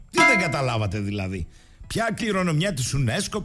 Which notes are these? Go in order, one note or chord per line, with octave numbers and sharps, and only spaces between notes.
E4 F5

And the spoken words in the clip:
Τι δεν καταλάβατε δηλαδή. Ποια κληρονομιά της UNESCO.